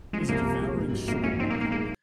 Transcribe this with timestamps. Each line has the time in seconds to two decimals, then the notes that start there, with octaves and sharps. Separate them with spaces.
0.13 F3 G#3
0.29 C2 A#3
0.44 A#2
0.60 G#3
0.77 G#2
0.92 F#3
1.08 A#1 A#3
1.24 A#1 C#4
1.40 C4 D#4
1.50 A#3
1.56 D#4
1.61 A#3
1.71 G#3 A#3